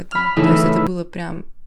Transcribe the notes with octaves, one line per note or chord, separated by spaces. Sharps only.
B5 F6
C#3 E3 A3 D#4 E4 B4